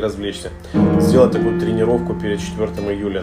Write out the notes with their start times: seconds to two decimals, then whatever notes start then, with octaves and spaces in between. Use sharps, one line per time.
0.74 F#2 E3 G3 G#3 A#3 D#4
1.33 F3 F4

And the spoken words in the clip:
развлечься. Сделать такую тренировку перед 4 июля.